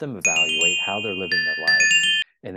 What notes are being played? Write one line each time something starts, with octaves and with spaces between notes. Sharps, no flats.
D#7
F7
G7
F7
A6
A6
D#7
F7
G7